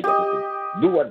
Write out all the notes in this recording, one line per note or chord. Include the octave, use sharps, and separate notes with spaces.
G4 D#5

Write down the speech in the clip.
got to think. Do what